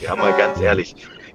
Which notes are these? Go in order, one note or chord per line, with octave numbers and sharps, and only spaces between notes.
G3 C#4 F#4 A#4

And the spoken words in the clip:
Ja, mal ganz Ja. ehrlich.